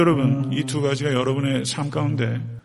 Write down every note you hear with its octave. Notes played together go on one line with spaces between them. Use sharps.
C#3
C3
B2
A#2